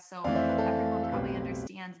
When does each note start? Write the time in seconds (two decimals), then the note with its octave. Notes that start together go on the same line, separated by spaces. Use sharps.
0.24 F2 E3 A3 D5 F5
0.35 C5 E5
0.49 B4
0.58 A4 C5
1.04 A4
1.12 B1 A2 G3 C4 B4